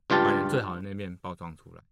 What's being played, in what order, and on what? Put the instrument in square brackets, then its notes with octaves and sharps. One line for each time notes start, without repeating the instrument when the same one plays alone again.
[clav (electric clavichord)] C#2 G2 F4 G4 A5